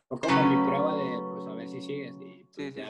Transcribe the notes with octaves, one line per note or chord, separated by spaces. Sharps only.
C5
C#3 F#3 A3 C#4 B4